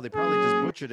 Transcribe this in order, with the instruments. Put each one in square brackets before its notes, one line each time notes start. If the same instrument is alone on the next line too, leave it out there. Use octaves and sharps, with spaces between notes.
[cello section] F#3 A#3 C#4 [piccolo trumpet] G#4